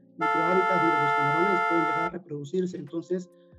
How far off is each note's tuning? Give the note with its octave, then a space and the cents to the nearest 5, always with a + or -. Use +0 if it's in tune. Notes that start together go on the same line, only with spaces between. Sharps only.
A4 +0 F5 +0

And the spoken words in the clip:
microhábitats donde los camarones pueden llegar a reproducirse. Entonces,